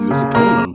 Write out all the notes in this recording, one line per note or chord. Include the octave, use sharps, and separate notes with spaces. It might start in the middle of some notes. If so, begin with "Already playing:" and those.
Already playing: A#3
C#3
A#3 A#4